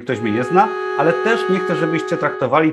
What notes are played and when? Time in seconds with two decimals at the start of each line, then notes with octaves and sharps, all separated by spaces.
0.11 F#4 G#4